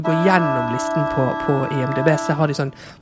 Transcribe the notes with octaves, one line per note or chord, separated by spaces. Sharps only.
D4 E4 E5